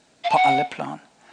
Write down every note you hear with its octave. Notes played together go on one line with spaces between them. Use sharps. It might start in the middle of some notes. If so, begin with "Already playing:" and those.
F5
A5
F#5